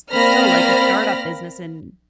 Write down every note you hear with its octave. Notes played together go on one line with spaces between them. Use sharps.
A#3 C4 D5 B5 F6 A#6